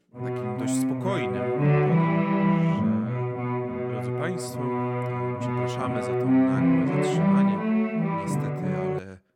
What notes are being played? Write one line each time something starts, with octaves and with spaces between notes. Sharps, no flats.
B2
C3
B2
B2
D3 F#3
E3 G3
A2
B2
B2
B2
B2
B2
B2
C3
C3 E3
D3 F#3
E3 G3
F#3 A3
E3 G3
B2 D3
D3 F#3